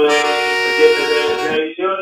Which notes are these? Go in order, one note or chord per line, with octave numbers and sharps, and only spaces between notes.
A#4 D5
F#4 A#4
F#4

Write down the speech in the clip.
de presidentes de primera división